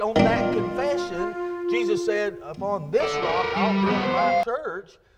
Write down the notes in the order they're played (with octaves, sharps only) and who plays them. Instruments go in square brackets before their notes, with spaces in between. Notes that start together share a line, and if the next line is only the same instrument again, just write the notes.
[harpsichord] D#3 D4 [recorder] F4
[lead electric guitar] A4 D5
A#4 B4
G3
F2 B3
C5
F5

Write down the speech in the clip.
On that confession, Jesus said, Upon this rock I'll build my church.